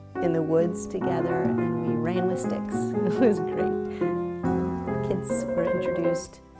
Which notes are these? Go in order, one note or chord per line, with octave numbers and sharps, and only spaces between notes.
C#4 F#4
G#3
C2 F#4
F4
F#4
A#2
F4
A#2 F4
F#4
C4
G#3 G#4
A#2 F#4
G#3 G#4
G#3 F#4
F#4
G#4
G#3 F#4
F3 F4
F2 F#4
C3 G#3 G#4
A#3 C5
C#5
C5
C#5
C5
F#3 C#5
C5
C#5
C4 C5